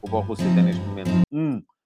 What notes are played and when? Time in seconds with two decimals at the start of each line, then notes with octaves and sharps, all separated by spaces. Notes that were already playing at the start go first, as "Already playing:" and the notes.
0.06 G2
0.39 F3 C4 D#4
0.72 G2
1.05 F3 C4 D#4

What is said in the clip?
O Borussia tem neste momento um